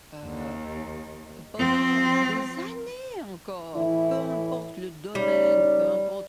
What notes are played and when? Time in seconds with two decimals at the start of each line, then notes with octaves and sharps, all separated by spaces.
0.26 D#2
1.58 F3 C4
3.75 A2 E3 E4
5.15 C#3 G3 D#4 C#5